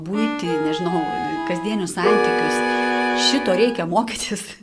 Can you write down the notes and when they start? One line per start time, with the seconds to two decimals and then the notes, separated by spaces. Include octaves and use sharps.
0.14 D4
0.46 G#4 A#4
0.89 F#5
1.34 E4
2.03 B3 F#4 G#4 A#4 D5 G#5 D6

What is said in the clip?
būti, nežinau, kasdienius santykius, šito reikia mokytis,